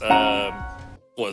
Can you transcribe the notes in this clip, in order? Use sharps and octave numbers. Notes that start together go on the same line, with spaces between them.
C#4 F#5 A#5